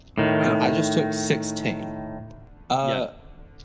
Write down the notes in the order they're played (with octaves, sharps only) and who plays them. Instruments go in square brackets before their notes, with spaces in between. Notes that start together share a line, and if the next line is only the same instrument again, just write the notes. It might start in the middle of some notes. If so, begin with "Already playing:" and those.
[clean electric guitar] A2 D#3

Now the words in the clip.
And I just took 16. Uh,